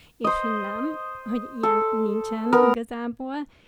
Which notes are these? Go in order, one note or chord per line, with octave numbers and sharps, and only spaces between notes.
C5 D#5
A4
B3 A#4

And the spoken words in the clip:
és hogy nem, hogy ilyen nincsen igazából.